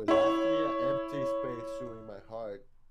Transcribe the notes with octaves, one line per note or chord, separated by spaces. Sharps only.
E4 C#5